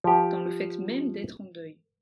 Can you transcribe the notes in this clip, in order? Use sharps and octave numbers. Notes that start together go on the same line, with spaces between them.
F3 G4